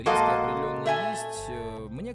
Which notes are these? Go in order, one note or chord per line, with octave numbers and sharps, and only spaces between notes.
G#3 A#3 F#4 A4 D#5 F5
A3 E5 G#5